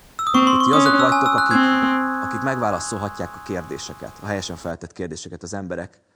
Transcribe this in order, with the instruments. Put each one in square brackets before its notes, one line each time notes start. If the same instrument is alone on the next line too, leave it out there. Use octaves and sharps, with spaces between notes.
[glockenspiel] E6
D#6
[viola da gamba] C4 [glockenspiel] C#6
[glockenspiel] C6
C#6
[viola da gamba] C#4 [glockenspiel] D#6
[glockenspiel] F#6
E6
G#5
E6
F#6
[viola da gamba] C4 [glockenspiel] G#6